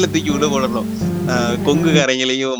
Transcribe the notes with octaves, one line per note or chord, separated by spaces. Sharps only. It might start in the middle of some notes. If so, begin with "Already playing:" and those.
Already playing: G2 D3 F#3 G#3
G3 A3
G2 D3 F3 G3
A3
G#3
G3
E3 F#3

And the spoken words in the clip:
தூக்கி உள்ள போடணும். ஆஹ் கொங்குக்காரங்களையும்